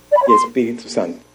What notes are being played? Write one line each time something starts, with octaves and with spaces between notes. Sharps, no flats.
D5
B5
C#5
C6